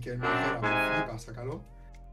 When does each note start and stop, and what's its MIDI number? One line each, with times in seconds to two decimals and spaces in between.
0.22 0.51 42
0.22 0.51 60
0.22 0.51 62
0.63 1.01 44
0.63 1.01 48
0.63 1.01 56
0.63 1.01 80